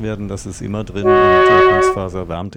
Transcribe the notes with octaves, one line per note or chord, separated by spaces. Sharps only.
F#4 C#5 D#5